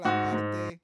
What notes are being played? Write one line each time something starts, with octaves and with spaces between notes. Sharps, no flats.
G#2 F#4
G#2